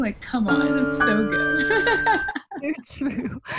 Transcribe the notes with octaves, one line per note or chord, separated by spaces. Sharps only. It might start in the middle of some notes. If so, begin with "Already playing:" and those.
D3 C#4 D4 F6
D6 F#6 G#6
G6